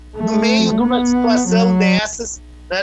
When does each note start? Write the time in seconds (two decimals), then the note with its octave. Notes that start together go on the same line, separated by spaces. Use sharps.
0.16 A3
0.82 B3
1.47 F#3